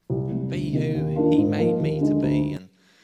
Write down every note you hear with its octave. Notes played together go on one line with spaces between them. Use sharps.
C2
C3 G3
D2
C3 D#3 A#3
D#2
D#3 A#3 D4 F4
G#2
F3 A#3 D#4
D#2
D3 G#3 D#4
D2